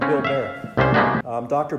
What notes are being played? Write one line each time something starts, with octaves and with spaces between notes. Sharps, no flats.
C#3 C4 C#4
E5 F5
C2 C3 G3 C#4 C5
G3 G#3 A#3 B3 D4 F#4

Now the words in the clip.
Bill Barrick. Um, Dr.